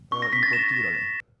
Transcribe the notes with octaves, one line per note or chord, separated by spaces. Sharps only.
C#6
A#6
B6
A6
E7